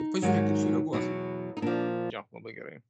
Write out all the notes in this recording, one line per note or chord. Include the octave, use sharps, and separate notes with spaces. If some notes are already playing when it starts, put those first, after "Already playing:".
Already playing: D#4
G#2 D#3 F#3
E2 B2 F#3
D#4
A#2 F3 D4